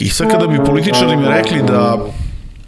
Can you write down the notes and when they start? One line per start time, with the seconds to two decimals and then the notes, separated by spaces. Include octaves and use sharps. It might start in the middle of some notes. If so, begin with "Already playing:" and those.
0.21 A3
0.55 C#3
0.89 B2
1.23 A2
1.56 G#2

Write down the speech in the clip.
I sad kada bi političari mi rekli da